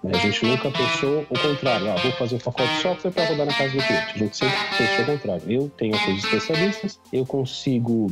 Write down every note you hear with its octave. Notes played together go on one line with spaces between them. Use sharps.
A#3
A3
E3
F3
F3
F3
D#3
A3
A#3
A3
G#3
G3
G#3
G3
G#3
A3
A3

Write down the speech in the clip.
Né? A gente nunca pensou o contrário, ah, vou fazer um pacote de software para rodar na casa do cliente. A gente sempre pensou o contrário. Eu tenho aqui os especialistas, eu consigo